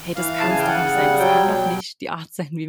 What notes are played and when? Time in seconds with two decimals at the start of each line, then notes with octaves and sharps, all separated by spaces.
0.16 E3 F5
0.40 C#3 A5
0.50 G#5
0.59 G5
0.68 C#3 F#5
0.94 G3
1.19 F#3 G5
1.46 B2